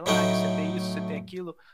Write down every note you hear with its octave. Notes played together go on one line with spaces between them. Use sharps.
A2 F#3 A3 C#4 D#4 G5